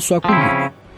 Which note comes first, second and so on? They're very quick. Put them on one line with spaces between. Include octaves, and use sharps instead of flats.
F3 C4 E4 C#3 C#4